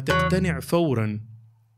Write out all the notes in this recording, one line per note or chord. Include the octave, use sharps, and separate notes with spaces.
E2 C#3 E3 F#3